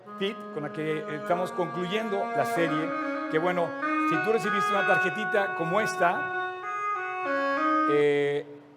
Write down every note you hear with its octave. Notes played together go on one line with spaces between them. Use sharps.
G#3
A#3
C#4
D#4
C#4
D#4
C#4
D#4
C#4
D#4
F#4
G#4
F#4
F#4
F#4
G#4
F#4
C#4
D#4